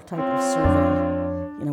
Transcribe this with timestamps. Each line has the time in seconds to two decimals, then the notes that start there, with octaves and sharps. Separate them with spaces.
0.16 C4 F4 C#5
0.64 F2 D4